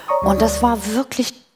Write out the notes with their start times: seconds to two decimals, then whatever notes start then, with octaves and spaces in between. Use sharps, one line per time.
0.08 C#5 D5 A#5 C#6 D#6
0.22 D2 G3 D5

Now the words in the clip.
und das war wirklich